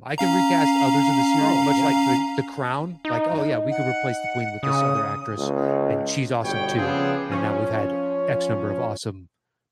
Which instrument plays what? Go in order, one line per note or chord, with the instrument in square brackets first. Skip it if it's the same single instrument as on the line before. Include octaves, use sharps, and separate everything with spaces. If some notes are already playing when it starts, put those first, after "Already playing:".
[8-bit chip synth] C#4 F5 A#5
[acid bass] D#4
[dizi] F#5
[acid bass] C#3 [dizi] D#6
[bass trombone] C#2
[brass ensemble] G1 B2 G4 C#5 G5
C#3 F3 B3 C4 D4 G#4
[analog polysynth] F3 C#4